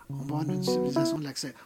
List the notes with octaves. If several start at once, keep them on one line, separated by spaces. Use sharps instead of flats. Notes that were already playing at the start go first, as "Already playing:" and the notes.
C#3
C#3
F#3
B3 F#4 B4
C#3
E4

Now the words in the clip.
On va avoir une civilisation de l'accès.